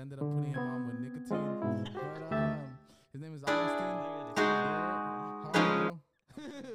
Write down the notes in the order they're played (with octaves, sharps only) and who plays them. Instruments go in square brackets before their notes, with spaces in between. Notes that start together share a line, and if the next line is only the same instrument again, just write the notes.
[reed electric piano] D3
B3 C4 G#6
G#3 C4 F4 D5 D#5
G#2 B2 E4
F#4 G4 C5
D2 A3 G4 E5 E6 A6
[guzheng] D4 E4 G#4 D5
G#3 D#4 F#4 G#4 C5
F3 G#3 C#4 D#4 G#4 B4